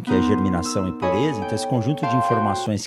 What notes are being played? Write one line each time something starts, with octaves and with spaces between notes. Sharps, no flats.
B3 D#4 A#4 C5
E6
A4 C#5 D#5 G#5 B5 D#6
G5
C5 F5 G5 A5 C6
F#4 C5 G5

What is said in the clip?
que é germinação e pureza, então esse conjunto de informações